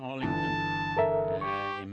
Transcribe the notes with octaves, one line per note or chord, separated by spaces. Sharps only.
G1 D3 E3 A5
A4 A#4 E5
G4 C#6